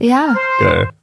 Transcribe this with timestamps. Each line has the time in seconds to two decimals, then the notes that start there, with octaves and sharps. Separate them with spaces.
0.23 A#5
0.28 F6
0.33 C5